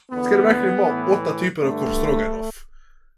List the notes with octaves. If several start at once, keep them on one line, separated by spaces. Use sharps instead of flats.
E2 D3 B3
A2 E3
G2 D3 A3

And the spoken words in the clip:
Ska det verkligen vara åtta typer av korv stroganoff?